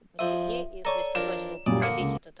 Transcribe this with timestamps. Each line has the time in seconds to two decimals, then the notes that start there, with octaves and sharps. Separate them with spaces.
0.19 F2 F3 E5 D#6
0.85 A4 C#5 D5 G#5 A#5
1.15 F2 D4 A#4 E7
1.66 F#2 A#2 G3 D5 D#6
1.82 D3 A#3 F5 C#7
1.99 C#2